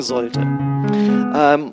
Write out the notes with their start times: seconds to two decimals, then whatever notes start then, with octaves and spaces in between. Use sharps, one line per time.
0.09 B3
0.34 C#3
0.59 C#3
0.84 G#3
1.09 B3